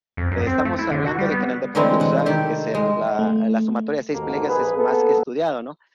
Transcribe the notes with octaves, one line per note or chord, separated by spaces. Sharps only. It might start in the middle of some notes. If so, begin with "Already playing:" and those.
F2
F#2
C4
A3
E4
D3
F#4
G3
B3
D3 E3 F#3 G#3 A3 C4
C3 F#5
D#3 G4 A4
G#3
A3
D#2 G#2 A#3 F#4 A4
A#1 G#4 B4
A#3 B3 A4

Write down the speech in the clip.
Eh, estamos hablando de que en el deporte, pues sabes que la, sumatoria de seis pliegues es más que estudiado, ¿no?